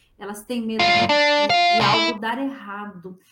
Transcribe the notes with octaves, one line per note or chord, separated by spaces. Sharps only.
G2 F4
D4
F4 F5
C2 C3
E4